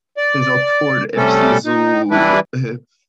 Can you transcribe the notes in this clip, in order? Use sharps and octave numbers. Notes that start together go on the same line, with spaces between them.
D5
C3 G3 A3 C#4 A4
D#4
E3 G3 D4 E4 B4